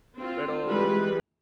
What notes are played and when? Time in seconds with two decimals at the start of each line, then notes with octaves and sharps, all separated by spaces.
0.19 C4 F4
0.66 E3 G3 G#3 B4